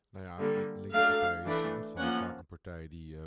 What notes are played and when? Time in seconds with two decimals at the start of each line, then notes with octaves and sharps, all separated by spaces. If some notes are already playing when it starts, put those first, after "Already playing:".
0.38 D3 G3 A#3
0.91 F#3 A3 D4 F5
1.45 E3 A3 D4
1.97 F3 A#3 C#4 F#5